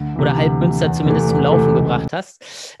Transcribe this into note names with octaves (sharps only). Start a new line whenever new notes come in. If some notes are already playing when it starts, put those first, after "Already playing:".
Already playing: D2
C3 E3
D2
C3 E3
E2
C3 E3 A3
E2
C3 E3 A3
C#2